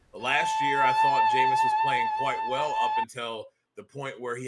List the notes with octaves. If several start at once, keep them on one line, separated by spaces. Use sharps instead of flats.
A5
A5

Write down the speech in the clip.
Last year, I thought Jameis was playing quite well up until the point where he